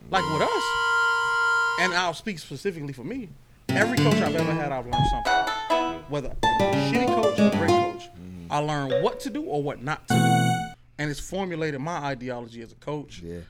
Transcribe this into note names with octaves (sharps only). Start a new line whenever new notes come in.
A#4 B5 C6 F6
C3
F4
D3
A3
D4
E3
G#5
C#3 E3 F#5
A4
B3 E4
A5
G3
C#3
B3
F4
D5
G#3
G2
F4
B4 C#5
B2 E3 A3 C4 F#5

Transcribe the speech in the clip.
Like with us, and I'll speak specifically for me. Every coach I've ever had, I've learned something. Yeah. Whether you're a shitty coach or a great coach, mm-hmm. I learned what to do or what not to do, and it's formulated my ideology as a coach Yeah.